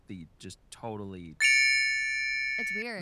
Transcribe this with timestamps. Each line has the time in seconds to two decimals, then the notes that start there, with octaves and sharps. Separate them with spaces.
1.40 A6 C#7 D7 F7